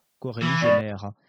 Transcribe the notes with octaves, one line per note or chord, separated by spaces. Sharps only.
E3
B2 D5